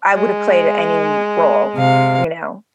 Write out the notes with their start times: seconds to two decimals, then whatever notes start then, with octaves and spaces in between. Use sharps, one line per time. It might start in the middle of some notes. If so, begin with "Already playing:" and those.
0.14 G#3
1.75 C3 F5